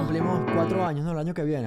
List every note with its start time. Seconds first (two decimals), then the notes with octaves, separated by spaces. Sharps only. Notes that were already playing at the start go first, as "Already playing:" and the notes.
Already playing: A2
0.20 B2 G#3
0.47 A2